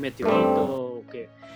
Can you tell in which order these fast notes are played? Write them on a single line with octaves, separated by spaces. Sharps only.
G2 A3 G3 C4